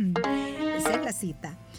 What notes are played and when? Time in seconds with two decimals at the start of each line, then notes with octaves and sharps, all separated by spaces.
0.16 A#3
0.24 G#3 C#4
0.58 D#4
0.85 D#3
0.94 E3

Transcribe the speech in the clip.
Esa es la cita